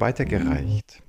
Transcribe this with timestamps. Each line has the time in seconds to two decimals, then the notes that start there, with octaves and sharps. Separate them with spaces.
0.22 D2 F#3
0.39 C4
0.51 C#3
0.64 G#2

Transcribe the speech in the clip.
weitergereicht.